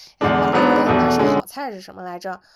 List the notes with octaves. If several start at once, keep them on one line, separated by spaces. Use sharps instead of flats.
E2 D3 G#3 D4
G#1 G#2 F#3 B3 D4
E2 B2 A3
D3 G#3 C#4